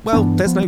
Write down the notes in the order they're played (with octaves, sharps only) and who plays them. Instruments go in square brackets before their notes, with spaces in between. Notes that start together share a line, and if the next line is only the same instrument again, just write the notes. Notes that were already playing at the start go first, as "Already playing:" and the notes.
[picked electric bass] G2 E3 B3 D4
F3 B3